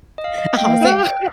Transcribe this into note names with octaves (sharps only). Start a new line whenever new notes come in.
D#5
F5
D#5
G5
F5
G5
G5
G5